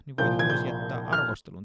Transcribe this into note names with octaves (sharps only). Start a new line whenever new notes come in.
C2 A#2 F3 G6
G#6
G6
F6